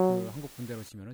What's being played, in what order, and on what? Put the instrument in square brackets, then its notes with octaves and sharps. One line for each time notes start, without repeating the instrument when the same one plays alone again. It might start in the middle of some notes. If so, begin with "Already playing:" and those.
Already playing: [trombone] F#3